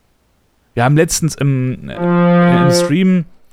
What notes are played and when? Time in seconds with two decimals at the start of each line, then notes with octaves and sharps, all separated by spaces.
1.97 F3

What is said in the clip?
Wir haben letztens im, äh, im Stream